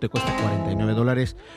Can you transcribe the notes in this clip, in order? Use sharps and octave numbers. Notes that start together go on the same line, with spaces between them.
C4
G#3
E3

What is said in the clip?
te cuesta 49 dólares.